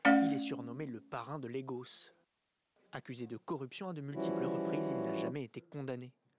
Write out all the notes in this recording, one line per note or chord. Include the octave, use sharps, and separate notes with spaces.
A3 C#4 D5 F5 F#5
E3 F3 G3 C#4 E4 F#4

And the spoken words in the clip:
il est surnommé le parrain de Lagos. Accusé de corruption à de multiples reprises, il n'a jamais été condamné.